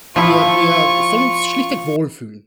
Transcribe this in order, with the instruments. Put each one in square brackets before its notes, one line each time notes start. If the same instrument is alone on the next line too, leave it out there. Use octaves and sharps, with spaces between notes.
[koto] F3 E4 [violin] F4 C#6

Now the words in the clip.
Wir, wir sollen uns schlichtweg wohlfühlen.